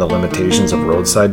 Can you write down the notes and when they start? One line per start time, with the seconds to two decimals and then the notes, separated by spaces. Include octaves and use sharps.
0.10 A3
0.31 D#3
0.51 A#3
0.72 A#3
0.92 F2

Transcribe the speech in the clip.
the limitations of roadside